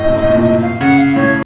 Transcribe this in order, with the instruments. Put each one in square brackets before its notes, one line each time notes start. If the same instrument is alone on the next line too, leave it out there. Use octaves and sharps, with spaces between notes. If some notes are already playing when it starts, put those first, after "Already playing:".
Already playing: [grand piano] F#2 A2 [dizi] D#5
[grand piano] C3
A2
A#2
C3
[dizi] F5
[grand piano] C#3 [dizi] F#5
[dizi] F5
[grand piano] A2 [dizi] C#5